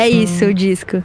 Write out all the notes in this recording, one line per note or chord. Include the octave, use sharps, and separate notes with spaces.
F3